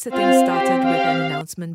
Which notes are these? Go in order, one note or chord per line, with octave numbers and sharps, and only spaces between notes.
C4 F4 F5
C4 G4 C5
C4 G4 F5